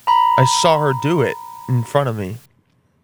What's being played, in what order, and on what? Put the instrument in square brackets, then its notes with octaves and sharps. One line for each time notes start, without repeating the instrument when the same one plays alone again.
[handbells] A#5 B5